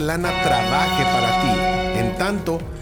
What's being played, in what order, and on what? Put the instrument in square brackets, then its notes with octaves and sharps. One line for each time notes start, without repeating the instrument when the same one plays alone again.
[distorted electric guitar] F#3 [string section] F#5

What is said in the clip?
lana trabaje para ti. En tanto,